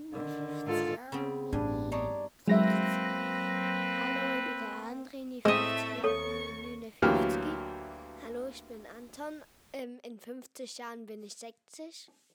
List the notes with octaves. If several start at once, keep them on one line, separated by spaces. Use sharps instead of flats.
D3 D#3
G#2 F4 A4
C#3 B3 C4
A1 G2 D4 G#5
D4 D#4 C#5 D5
F#3 G#3 A#3 C4 B4 E5 A#6
A2 G#3 A3 C4 D#5 E5
D#2 A4 C#5 C#6
D2 E3 F#3 A#3 G4 F6